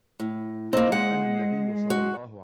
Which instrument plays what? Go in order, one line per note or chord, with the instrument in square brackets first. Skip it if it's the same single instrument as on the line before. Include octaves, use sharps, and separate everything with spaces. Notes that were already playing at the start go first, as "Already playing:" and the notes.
[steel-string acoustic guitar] A2
[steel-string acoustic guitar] A#3 C4 [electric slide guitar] D#4
[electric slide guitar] G#3 [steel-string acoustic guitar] F#5
[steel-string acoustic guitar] F#4